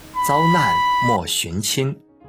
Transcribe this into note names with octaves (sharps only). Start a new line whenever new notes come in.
B5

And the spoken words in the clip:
遭难莫寻亲”。